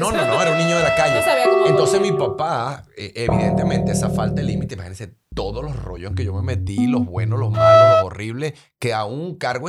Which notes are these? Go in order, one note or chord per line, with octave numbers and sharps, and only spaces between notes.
E5
F#4 G4
D#1 F#3
A1
F#2
B3
A2
E5